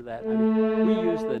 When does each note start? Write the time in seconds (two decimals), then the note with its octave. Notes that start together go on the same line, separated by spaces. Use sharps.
0.20 A3